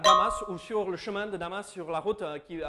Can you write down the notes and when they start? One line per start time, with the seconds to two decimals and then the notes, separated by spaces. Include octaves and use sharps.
0.04 D#5 C6 C#6 D#6